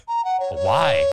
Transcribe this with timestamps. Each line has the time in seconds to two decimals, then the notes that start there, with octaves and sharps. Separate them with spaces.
0.08 A#5
0.25 F#5
0.40 C#5
0.55 C#5